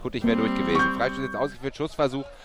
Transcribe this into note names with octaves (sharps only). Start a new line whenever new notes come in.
G3 A#3 C4
C#6 G6